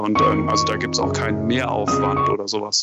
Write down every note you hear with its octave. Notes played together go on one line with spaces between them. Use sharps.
F2 D#3 C#6
F#2 C#3
F2 C#3 D#6
C#6